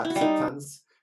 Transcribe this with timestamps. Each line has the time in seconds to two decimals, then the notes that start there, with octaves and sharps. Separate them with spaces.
0.05 E4
0.10 F#4
0.16 G3
0.21 D#4